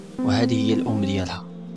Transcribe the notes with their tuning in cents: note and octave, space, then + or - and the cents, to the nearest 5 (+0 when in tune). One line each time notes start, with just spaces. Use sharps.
C4 -35
C4 +35